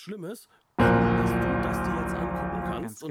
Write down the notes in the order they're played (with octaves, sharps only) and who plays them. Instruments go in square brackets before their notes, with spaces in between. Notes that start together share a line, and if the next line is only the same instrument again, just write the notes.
[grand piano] D1 A#1 A#2 A#4 C5 F#6